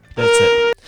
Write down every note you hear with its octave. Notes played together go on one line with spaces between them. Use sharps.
A#4